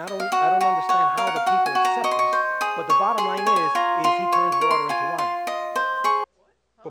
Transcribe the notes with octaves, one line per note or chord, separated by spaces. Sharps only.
D#5
F5
F#4 F#5
F#4 A#5
C#5 F#5
A#4 F5
F#5
F5
F#4 F#5
G#5
F#4
A#5
D#5 C#6
C6
C#6
C5
G#4 D#6
C#5 C#6
G#4 C6
G#5
C#5
G#5
F4 A#5
F4 C6
C#5 C#6
C#6
A#4
C6
F4 G#5
F4 C6
D#5
C5
G#4 C#6